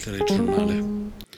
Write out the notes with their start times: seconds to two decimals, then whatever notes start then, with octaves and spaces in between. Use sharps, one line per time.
0.21 G#4
0.30 G3
0.39 A#3
0.48 G4
0.57 G#3